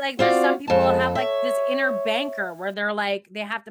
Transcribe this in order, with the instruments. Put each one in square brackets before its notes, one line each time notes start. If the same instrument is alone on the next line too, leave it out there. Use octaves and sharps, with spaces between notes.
[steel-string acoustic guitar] C4 F4 D5 [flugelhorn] F#4
[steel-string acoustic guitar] F2 A5 [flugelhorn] G#3
[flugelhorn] C#5 [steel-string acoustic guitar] E5